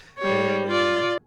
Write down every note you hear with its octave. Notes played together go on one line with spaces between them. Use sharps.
G3 C#5
F4 D5